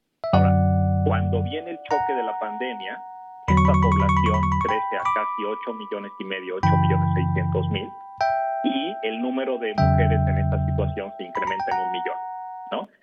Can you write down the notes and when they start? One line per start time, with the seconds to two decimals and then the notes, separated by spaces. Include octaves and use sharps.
0.24 E5
0.33 F#2 D3 F#3 D5 F#5
1.91 F#5 A#5
3.48 E2 D3 F#3 B5
3.57 C#6
3.65 B5
3.74 C#6
3.83 B5
3.92 C#6
4.00 B5
4.09 C#6
4.17 B5
4.26 C#6
4.34 B5
4.43 C#6
4.52 B5
4.61 C#6
4.69 G5 B5
5.00 C#6
5.05 B5 D6
6.63 F#2 C#3 E3 G5 B5
8.21 E5 G5
9.78 E2 C#3 F#3 E5 G5
11.35 B5
11.47 A#5
11.60 G5
11.71 F#5 A#5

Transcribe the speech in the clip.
Ahora, cuando viene el choque de la pandemia, esta población crece a casi 8 millones y medio, 8 millones 600 mil, y el número de mujeres en esta situación se incrementa en un millón, ¿no?